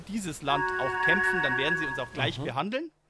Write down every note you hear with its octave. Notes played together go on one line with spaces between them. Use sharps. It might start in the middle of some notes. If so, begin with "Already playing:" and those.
F#4 A#5 G#6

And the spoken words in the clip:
dieses Land auch kämpfen, dann werden sie uns auch gleich mhm. behandeln.